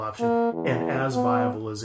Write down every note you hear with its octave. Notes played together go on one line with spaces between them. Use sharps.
A#3
E2
B3